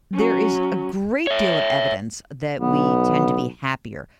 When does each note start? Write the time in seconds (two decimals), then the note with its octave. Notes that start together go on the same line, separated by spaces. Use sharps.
0.14 F#3 C#4
1.27 C#5 E5
2.59 B1 B3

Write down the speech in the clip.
There is a great deal of evidence that we tend to be happier.